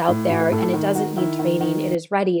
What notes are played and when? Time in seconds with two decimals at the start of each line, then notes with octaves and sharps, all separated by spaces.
0.08 A2
0.29 A2 F#4
0.41 B4
0.52 A2 A4
0.62 A4
0.73 D#3
0.95 D#3 F#4
1.17 D#3 E4
1.39 D#3
1.61 D#3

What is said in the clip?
out there and it doesn't need training. It is ready.